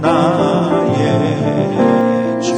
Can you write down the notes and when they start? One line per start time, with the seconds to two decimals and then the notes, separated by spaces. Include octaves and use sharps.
0.18 F3
0.36 A3 D4 G4
0.53 F3
0.71 D4 G4
0.88 A2
1.06 F3 A3
1.23 D3
1.40 A3 D4
1.58 G3
1.75 D4 F4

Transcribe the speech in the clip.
나의